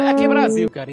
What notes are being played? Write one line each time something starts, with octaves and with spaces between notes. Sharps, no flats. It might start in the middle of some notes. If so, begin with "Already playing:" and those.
Already playing: C#4
A3